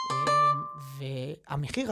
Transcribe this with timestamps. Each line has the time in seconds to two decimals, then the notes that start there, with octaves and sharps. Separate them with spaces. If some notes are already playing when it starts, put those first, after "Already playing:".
Already playing: C6
0.10 D5
0.27 D5